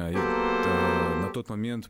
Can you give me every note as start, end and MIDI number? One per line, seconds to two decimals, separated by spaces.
0.15 1.31 54
0.15 1.31 58
0.15 1.31 59
0.15 1.31 67
0.15 1.31 69
0.15 1.31 72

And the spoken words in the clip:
Э, На тот момент,